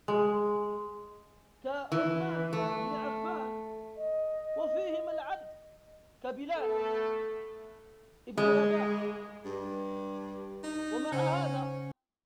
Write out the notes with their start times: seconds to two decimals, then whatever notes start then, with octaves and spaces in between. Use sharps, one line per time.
0.08 G#3
1.92 E3
2.53 A3
3.96 D#5
6.57 A3 B3 A4
8.38 G#3
9.45 G2
10.63 D#4
11.12 C#3 C#4 C5 F#5